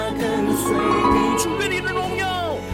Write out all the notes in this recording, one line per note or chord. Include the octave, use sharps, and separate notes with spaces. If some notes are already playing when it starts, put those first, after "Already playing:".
C#4
C#4
A#2
C#4 C#6
D#6
A#2
C#6
C#4 B5
B5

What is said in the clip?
跟随你，主愿你的荣耀。